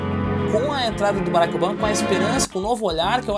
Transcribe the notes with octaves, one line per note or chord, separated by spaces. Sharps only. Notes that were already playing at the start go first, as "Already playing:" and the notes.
Already playing: F#2 C#3 E3 G#3 B3
D3 F3 G#3
G#2 E3 A3 C#4 F4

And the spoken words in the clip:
com a entrada do Barack Obama, com a esperança, com o novo olhar, que eu